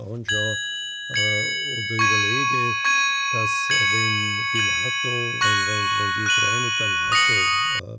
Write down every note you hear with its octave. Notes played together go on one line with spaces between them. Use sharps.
G#6 F#7
G#6 C#7 F#7
C#6 G#6 D#7
C#6 G#6 D#7
G#6 C#7 F#7
G#6 D#7 F#7
C#6 F#6 A#6 F#7
F#6 D#7 F#7
D#6 A#6 C#7 F#7